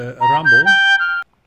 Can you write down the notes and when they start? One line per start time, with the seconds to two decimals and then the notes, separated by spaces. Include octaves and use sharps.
0.21 A#5
0.45 G6
0.65 G5
0.99 F6